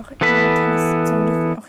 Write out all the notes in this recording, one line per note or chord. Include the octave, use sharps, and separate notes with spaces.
E3 B3 A4 B4 B5